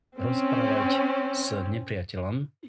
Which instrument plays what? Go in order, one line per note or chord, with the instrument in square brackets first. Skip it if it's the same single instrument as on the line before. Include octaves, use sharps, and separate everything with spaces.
[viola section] C4 C#4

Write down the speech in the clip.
rozprávať s nepriateľom.